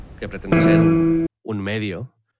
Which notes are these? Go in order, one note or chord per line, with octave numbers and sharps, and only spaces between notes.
E3